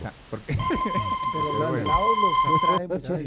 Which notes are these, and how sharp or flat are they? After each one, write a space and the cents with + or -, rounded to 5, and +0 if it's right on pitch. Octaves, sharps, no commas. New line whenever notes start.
C6 +0
C6 +0